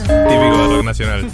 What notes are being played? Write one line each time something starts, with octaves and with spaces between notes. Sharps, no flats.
D4 D#5
G#4 A#5
D4 C6
G#4 D5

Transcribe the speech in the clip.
Típico de rock nacional.